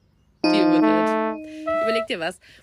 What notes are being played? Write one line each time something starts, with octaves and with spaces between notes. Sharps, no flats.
F3 D#4
A3
E5